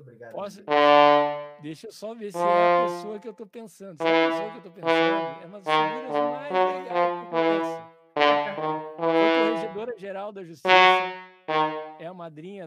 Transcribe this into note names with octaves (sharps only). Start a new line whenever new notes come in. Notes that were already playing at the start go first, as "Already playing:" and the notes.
D3
F3
E3
E3
D#3
D3
F#3
F3
E3
D3
D#3
E3
F#3
D#3